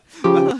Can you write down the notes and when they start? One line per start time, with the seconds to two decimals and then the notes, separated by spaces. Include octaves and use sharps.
0.24 C#3 F3 G4